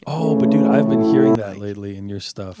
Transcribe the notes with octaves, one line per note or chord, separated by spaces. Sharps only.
C#3 E3 A3 C#4
A2 F#3 A3 E4 A4